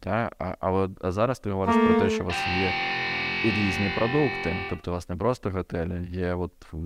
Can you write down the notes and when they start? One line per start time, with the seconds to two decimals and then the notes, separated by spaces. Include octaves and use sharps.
1.67 A3 A#3
2.30 F4 G4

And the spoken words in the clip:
Та? А, але зараз ти говориш про те, що у вас є різні продукти. Тобто у вас не просто готелі, є от